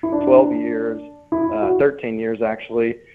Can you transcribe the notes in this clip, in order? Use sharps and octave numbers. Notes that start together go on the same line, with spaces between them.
E4
D4
E4
F#4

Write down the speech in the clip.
12 years, uh, 13 years actually,